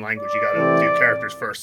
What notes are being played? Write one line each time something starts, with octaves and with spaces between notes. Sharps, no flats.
D5
C3 E3 A3 C4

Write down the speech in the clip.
language, you got to do characters first.